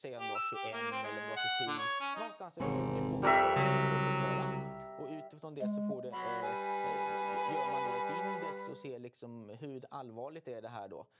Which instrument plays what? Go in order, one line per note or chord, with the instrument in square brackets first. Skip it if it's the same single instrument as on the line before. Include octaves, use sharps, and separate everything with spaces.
[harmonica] G4
E6
G4
A#3
C4
G#3
F#5
D3
C#5
C#4
D#4
[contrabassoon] G#1 [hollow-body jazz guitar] E2 C3 C#5 [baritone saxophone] G#2
[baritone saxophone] F2 [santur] G3 A#4 E5
[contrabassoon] C2 [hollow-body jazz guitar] C#3 [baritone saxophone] F#3
[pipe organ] G#3
[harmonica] F#3 F#4 B5
[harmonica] G3 B4 [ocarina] G#5